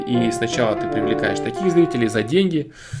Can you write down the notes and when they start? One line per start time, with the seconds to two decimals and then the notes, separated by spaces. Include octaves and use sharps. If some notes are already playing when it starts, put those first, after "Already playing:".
Already playing: G4
0.14 F3 F4
0.52 E3 E4
0.77 F4
0.90 D3
1.02 F#4
1.26 G4
1.56 F4
1.63 F#4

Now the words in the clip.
И сначала ты привлекаешь таких зрителей за деньги,